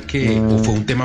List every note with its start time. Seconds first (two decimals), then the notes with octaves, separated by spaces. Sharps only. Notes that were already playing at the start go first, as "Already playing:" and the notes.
0.22 A2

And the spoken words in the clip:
que o fue un tema